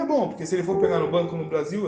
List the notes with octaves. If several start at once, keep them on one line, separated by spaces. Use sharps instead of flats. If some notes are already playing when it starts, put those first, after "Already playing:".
Already playing: C#4
G4
A4